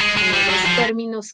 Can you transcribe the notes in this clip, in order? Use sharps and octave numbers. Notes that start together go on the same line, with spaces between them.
G#3
G#3
G3
F#3
F3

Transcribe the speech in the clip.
con esos términos